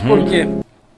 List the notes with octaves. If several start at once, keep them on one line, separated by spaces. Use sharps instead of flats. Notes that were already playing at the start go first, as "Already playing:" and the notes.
Already playing: F5
C3 F3 G#3 C#4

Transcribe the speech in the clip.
Uhum. por quê?